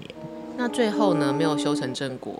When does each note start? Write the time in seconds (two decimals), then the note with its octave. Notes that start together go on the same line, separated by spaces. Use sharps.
0.13 E3 A#3 D#4
0.62 D4 G#4
0.90 D4 G#4